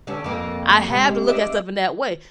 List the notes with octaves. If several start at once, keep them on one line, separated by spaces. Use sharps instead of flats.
D3 C#4 A4
F2 A#3
C3 G#3
D4 D#5 E5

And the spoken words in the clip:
I have to look at stuff in that way.